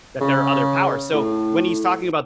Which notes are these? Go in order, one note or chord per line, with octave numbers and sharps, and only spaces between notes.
C#3
A2